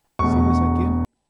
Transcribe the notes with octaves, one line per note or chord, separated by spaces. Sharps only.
E1 E2 B2 A3 C#6